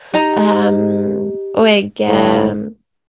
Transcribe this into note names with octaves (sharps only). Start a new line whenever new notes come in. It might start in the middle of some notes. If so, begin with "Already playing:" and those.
D#4 G4 D#5 A#5
G1 A2